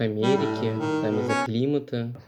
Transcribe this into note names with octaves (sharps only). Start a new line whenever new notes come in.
G3
A2
A2
D#3
B2
C#4